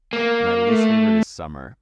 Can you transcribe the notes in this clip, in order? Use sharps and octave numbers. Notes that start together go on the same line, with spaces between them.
A#3
A3